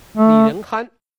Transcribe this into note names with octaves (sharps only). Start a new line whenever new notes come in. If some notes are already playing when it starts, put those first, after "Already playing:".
A3